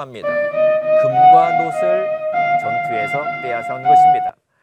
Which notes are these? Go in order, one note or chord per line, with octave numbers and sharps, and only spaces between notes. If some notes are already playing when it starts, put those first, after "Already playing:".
D5
D#5
D#5
F#5
F5
D#5
F5
F5
F5
F5
F#5